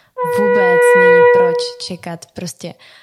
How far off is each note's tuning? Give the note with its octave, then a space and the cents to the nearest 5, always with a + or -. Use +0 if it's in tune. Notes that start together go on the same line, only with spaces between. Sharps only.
B4 -25